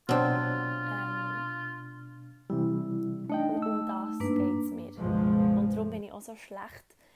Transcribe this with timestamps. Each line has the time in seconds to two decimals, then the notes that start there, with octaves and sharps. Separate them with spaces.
0.09 B2 F#3 C4 D4 F4
2.50 C3 E3 G3 E4
3.30 A3 D4 D#4 D#5 G5
3.62 E6
4.20 G2 A#3 D4 B4
4.97 C#2 G2 B2 F3 G#3